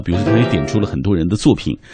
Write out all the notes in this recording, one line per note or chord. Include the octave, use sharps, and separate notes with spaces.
C#3 A#3
E3 F3 G4
A#4 E5 F5